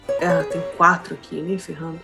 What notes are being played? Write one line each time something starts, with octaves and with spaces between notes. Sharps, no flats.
C#5
A#5
C#5
G#4
C#5